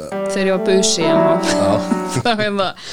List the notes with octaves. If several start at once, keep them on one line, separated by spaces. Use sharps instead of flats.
G3
A3
F#3 E4
G3
F#3
D4
F#3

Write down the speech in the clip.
þegar ég var busi í MH þá hefði